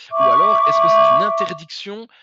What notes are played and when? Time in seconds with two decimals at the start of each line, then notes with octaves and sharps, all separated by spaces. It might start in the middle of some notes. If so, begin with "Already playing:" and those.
0.12 E5 C#6 D6